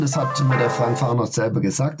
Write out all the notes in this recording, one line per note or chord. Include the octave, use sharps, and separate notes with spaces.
E5
C5
D5
A2 G#3 C4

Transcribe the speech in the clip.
Das hat mir der Frank Fahrenhorst selber gesagt.